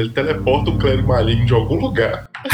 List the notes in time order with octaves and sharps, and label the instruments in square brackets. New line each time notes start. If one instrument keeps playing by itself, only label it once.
[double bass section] A#1 G2 C3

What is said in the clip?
Ele teleporta um clérigo maligno de algum lugar.